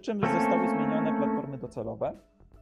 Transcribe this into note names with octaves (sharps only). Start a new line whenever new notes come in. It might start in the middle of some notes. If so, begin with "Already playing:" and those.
A3 A#3 C4 C#4 A4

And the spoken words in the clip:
czym zostały zmienione platformy docelowe.